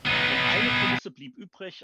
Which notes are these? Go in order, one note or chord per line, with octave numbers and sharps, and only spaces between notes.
B3 D#4